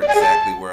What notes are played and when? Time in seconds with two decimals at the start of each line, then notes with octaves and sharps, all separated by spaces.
0.02 D5
0.08 G#5
0.15 G#4
0.21 A5